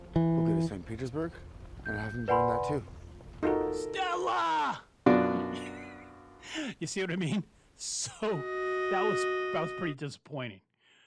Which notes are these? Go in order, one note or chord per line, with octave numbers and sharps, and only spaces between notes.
E3
G6
B4 D5 F#5 G#5 B5 C6
D#4 F4 F#4 A4 A#4
F#2 B2 D4 F4 F#4 D5
F#4 D#5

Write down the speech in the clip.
we'll go to St. Petersburg and have him burn that too. Stella! you see what I mean? So that was that was pretty disappointing.